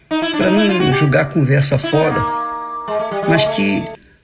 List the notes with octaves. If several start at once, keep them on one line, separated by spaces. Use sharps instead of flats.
D#4
E4
D4
E4
D#4
E4
F4
F#4
G4
E4
D#4
B3
A#3
G#3
A3
G3
G3
G#3
A3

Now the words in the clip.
para não jogar conversa fora, mas que